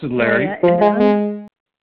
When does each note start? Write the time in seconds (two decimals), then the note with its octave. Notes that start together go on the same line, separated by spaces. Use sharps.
0.63 F3
0.81 G#3
1.00 G#3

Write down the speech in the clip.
is Larry. Leah M.